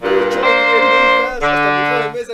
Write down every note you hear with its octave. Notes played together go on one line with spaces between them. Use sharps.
G2 A#2
A#3 D4 C5
D3